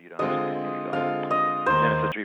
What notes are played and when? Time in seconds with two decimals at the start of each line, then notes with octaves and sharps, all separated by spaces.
0.19 D3 G#3 C4 F4 D#5
0.93 D3 G#3 C4 F4 F5
1.31 D#5
1.66 D#2 D#3 A#3 C5